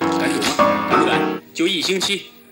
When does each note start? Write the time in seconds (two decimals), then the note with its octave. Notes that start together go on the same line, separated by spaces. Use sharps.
0.01 F#2 E3
0.59 F2 G#2 D4 D#4 D5 C#6
0.91 E2 A2 F#4 A4 D#6 E6
1.12 D#3 F#3 A3 C#4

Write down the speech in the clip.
敢赌吗？敢不敢？就一星期，